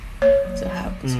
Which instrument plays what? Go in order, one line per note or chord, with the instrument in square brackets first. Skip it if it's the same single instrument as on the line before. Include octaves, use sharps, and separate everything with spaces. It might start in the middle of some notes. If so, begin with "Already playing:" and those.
[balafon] A#3 C#5
F#3
F#3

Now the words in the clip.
就还不错。